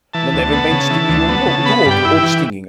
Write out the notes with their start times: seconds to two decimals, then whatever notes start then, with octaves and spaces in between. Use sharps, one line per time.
0.14 E3 A5
0.33 D2
0.53 B3
0.71 C#3
0.90 E3
1.09 D2
1.29 B3
1.47 C#3
1.65 B3 B5
1.86 G2
1.91 G5
2.05 E4
2.17 G5
2.23 E3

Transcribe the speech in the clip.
não devem bem distinguir um do, do outro. Ou distinguem.